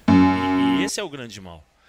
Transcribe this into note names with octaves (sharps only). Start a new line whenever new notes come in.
F#2